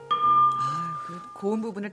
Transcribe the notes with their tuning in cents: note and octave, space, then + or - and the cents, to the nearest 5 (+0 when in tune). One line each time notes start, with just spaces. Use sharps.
D6 +35